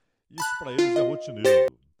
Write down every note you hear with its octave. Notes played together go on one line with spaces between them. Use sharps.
A5 B5 F#6
F4
D#5
G4 C5 A6 A#6 C#7